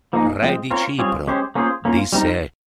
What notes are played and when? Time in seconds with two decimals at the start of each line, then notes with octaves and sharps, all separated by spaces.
0.13 F3 A#3 D#4 G#4
0.42 F3 G#3 C4
0.71 C4 F4 A#4 C#5
0.99 G3 C4 F4 G#4 C#5
1.27 G#3 C#4 G4 C5
1.55 A#3 C#4 F4 G#4 C5
1.85 A#3 C#4 F4
2.13 G3 C4 D#4 A#4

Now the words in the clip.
re di Cipro, disse